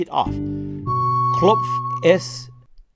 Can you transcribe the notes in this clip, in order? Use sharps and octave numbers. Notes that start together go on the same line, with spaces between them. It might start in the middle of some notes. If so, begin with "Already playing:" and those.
G1 D4
B2 C#6